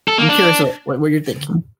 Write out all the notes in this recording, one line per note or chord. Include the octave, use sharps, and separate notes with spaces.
A4
A#3
D4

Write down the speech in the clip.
I'm curious what, what, you're thinking.